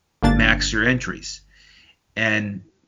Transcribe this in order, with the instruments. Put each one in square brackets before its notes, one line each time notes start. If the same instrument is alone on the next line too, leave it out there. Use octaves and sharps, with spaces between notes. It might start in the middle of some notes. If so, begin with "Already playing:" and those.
[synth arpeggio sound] G1 A#3 D4 A6